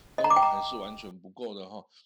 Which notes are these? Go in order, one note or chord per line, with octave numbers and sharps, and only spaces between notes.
D#5
A#5
D6
G5
A#5